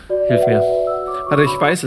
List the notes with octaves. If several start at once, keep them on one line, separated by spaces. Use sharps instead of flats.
F#4 D5
B4 D5 E5
F#5
F#4 E5
B4 D5
F#4 E6
C#5 D6
F#4 C#6
C#5 B5